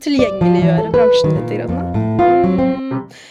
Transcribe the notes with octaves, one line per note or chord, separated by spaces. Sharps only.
D5
F3
E3
A4
B4
D#3
A#2
F2
A2
F4
F#3
C4